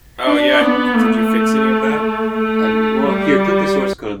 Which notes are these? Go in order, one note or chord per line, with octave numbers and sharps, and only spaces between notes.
D4
B3
A3
A3
G3